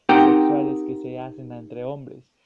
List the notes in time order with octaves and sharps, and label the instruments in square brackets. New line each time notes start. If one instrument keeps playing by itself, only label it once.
[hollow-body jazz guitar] C4 D#4 G4 A#4 F#5 G5